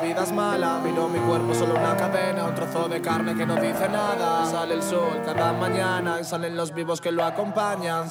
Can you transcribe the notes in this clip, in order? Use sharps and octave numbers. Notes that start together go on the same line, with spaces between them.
F3
C4
F3
A#2
A#3
G3
G3
C3
F3
A2
C3
C2
A#3
E3
G3
A#3
A#2
A4
F3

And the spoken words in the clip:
vida es mala. Miro mi cuerpo solo una cadena, un trozo de carne que no dice nada. Sale el sol cada mañana y salen los vivos que lo acompañan.